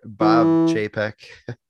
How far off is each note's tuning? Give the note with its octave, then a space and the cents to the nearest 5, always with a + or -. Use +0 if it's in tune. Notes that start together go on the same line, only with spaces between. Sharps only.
E3 -5